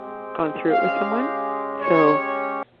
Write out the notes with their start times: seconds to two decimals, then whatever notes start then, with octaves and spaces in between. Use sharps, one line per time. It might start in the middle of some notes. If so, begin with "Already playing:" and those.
Already playing: G#3 C4 G4
0.69 G#3 C#4 G4 F5
1.80 G#3 C#4 G4 C#5